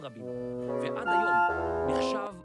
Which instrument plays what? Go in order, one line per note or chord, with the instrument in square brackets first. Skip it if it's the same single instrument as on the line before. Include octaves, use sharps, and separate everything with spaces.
[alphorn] B2
[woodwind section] C#3
[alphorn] F4 [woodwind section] A5 F6
[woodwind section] E2
[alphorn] C4